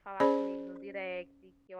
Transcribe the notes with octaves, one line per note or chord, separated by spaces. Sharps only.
C#4 G#4 C5 D5 B5